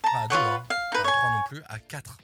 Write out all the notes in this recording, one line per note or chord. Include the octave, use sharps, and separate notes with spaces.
A5 A#5
F4 B4 C#5 F#5
F5
D#4 B4
C#5 G#5